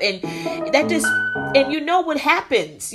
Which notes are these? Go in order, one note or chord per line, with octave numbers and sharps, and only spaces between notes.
E3
E4
D#5
A2
F#6
C#2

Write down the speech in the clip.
And that just, and you know what happens.